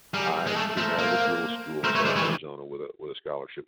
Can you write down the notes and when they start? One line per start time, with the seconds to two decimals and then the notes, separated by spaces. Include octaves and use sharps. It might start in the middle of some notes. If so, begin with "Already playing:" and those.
0.14 G3 G#4 A#4
0.47 G#3
0.56 A3
0.77 A3 A#4 C5
0.98 A#3
1.84 A3 A#4 C5
1.95 A3 B4 C#5
2.05 G#3 C5 D5
2.16 G3 B4 C#5
2.22 E3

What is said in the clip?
I came out of this little school in southern Arizona with a with a scholarship